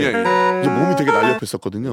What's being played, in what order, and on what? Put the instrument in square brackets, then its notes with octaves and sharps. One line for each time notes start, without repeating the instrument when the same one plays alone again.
[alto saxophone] A#3
[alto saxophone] F#3 [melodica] B4 A#5
[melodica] C#4
A4 A#4
[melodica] A3 [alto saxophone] A5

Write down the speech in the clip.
예, 예. 이제 몸이 되게 날렵했었거든요.